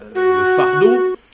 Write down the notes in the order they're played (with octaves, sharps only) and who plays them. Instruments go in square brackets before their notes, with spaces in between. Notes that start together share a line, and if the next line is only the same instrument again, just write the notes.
[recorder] F#4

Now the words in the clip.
le fardeau.